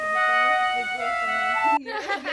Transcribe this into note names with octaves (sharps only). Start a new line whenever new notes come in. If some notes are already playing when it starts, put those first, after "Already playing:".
Already playing: D#5
F#5
E5 F5
F#5
A5